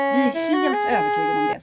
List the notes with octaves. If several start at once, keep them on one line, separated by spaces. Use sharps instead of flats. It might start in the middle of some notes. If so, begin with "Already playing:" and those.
Already playing: C#4
E4
F#4
G#4
G#4